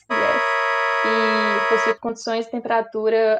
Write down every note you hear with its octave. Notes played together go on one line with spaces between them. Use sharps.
A#4 C#5 E5 B5 D#6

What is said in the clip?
yes. E possui condições de temperatura